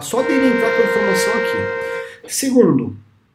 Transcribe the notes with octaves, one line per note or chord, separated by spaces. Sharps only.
A#4 C5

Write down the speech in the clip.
Só dele entrar com a informação aqui. Segundo,